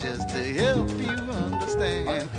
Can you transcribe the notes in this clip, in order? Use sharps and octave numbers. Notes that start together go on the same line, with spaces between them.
F#5
C#2
G#2
F#6
F#2
A5
G#4
D5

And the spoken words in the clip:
just to help you understand.